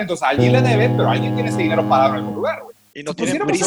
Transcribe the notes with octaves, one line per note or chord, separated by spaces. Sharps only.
G#2 B2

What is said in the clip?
entonces alguien le debe, pero alguien tiene ese dinero parado en algún lugar, güey. Y no Si pusiéramos prisa.